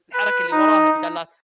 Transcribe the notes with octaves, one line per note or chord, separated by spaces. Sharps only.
B4
D#4